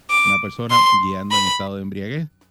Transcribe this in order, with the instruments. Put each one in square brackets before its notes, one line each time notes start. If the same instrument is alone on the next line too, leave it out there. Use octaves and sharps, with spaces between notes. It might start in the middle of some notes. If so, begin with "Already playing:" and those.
[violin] D6
C6
B5